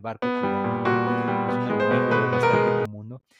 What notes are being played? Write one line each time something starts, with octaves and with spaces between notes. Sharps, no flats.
B3
G3
A#2
A#2 F#4
B3
G3
B3
G#3
C5
B2
B2 B4
B3
A#4
G#3